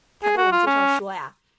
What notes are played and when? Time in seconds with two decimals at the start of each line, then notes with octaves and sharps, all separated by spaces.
0.24 G#4
0.37 F#4
0.52 F4
0.67 C#4